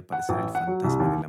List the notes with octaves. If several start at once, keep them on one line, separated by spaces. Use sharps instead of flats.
F#5
A1
F#5
F#3
C2
D#2